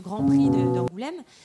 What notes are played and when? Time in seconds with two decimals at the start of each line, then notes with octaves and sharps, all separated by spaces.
0.18 C#3
0.43 B2